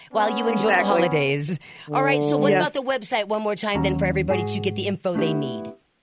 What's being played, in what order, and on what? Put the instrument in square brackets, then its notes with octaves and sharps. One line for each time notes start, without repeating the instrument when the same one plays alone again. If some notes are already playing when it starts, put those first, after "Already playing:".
[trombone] B3 [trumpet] C#4
[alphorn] D3
[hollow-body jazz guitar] D#2 F#3 C#4 A#5
G#2 F#4 G#4
A3 B3 D4 E4 G4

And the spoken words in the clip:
while you enjoy the holidays. All right. So, what Yes. about the website? One more time, then, for everybody to get the info they need.